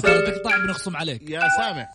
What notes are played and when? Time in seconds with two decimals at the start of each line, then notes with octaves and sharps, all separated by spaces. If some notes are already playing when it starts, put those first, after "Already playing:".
0.04 G4 G#4 D5 F6 C#7 E7
0.50 F6 G#6 D7
1.41 G5 F#6 E7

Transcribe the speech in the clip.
ترى. تقطع بنخصم عليك. يا سامح.